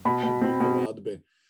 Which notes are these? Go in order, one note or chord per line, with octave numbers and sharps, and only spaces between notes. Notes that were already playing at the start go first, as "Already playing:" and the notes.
B2 B5
B2
C4
B2